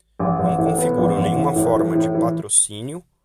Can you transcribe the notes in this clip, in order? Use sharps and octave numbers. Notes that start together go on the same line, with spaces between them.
A1
A1
A2
B3
A1
A1
A2
A2
E3
A2
E3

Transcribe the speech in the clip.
não configuram nenhuma forma de patrocínio